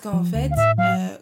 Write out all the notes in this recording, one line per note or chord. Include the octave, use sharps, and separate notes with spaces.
F3
D2
F5
A2 E5
F#3 F5